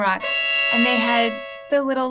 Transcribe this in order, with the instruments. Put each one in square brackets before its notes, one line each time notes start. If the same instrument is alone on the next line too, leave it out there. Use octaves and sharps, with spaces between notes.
[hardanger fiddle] C#5 E5